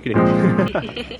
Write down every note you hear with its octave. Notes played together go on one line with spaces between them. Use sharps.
A#2 F3 G#3 C4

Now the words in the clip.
crer.